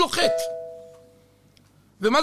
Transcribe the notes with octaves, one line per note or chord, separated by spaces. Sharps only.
B4 E5